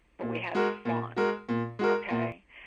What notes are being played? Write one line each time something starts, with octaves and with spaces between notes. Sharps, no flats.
A#2
G#3 F#4 A#4
A#2
G#3 F#4 A#4
A#2
G#3 F#4 A#4
A#2